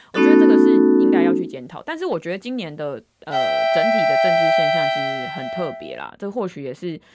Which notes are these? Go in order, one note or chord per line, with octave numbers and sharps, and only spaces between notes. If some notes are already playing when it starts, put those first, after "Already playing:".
A3 B3 C#4 D#4 F#4 A4
E5 G5